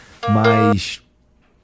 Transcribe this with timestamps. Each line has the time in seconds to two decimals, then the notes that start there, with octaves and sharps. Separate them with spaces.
0.23 A#3
0.44 A#3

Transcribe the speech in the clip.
mas